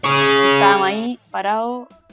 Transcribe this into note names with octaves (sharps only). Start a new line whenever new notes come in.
G#4 C#5